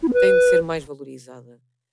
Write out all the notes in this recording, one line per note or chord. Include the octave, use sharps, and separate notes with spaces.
E4
B3
B4